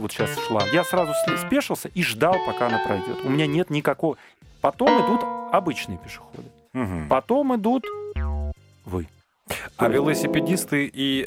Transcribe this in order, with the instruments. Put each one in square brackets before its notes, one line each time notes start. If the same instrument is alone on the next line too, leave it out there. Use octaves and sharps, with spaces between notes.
[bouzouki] D3
A#4
C5
E5
F3
[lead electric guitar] F#4 [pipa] A4
[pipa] A4 G5
[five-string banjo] A#3 B4
[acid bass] G#4
D2
[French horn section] E3 F3 G#3 C4 E4 F4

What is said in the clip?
вот сейчас шла. Я сразу спешился и ждал, пока она пройдет. У меня нет никакого... Потом идут обычные пешеходы. Мгм. Потом идут вы. А велосипедисты и